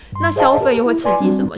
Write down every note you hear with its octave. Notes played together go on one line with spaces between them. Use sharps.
G2 C6
G#4 C5 D#5 F5 A5
G4 A#4
E4
B4 D5 G#5 C6
G3 C4 D4 F#4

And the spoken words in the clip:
那消费又会刺激什么？